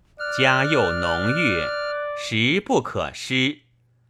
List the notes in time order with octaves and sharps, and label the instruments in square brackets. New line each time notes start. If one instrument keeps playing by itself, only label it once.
[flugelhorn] D5 [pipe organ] F6 [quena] F#6